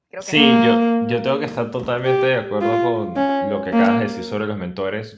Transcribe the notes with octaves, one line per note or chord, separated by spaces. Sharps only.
A#3
G4
F4
C#4
A#3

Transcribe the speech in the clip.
sí, yo, yo tengo que estar totalmente de acuerdo con lo que acabas de decir sobre los mentores.